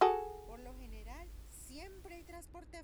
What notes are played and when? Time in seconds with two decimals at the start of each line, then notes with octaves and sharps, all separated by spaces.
0.01 F#4 G#4 A4